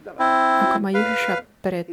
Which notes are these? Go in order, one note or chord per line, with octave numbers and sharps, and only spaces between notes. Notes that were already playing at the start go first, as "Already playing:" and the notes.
C4 E4
B4 F5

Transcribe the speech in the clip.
ako má Ježiša pred